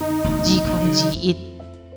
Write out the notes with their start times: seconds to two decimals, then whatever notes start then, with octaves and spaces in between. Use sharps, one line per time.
0.01 D#4
0.24 E1 D2
0.64 F1 A#1
0.81 C#3 F#3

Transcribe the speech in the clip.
二空二一，